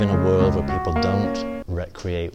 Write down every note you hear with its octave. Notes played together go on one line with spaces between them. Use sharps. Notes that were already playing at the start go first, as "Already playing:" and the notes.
Already playing: G#3
C#3
C#2
F#4
A#3
C#4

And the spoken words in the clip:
in a world where people don't recreate